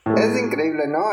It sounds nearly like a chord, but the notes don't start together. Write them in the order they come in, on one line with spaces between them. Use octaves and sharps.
A2 A3 G#3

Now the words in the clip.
Es increíble, ¿no?